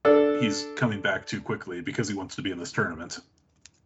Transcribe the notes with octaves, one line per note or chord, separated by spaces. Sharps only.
D4 A4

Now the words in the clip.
he's coming back too quickly because he wants to be in this tournament.